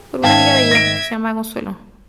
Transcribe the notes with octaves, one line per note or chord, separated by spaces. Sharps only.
G#2 D#3 E5 F5 G5 A5 G#6
A#6 D7